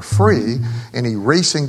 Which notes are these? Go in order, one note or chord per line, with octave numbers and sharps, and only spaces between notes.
G#2
G2
B3
A#3
A#2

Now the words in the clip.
free and erasing